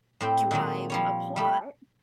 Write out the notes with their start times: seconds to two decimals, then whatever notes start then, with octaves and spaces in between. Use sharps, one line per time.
0.21 A2 C4 G5
0.51 A#2 D#3 F#3 G#3
0.90 F3 G3 C#5
1.36 G3 A3 B5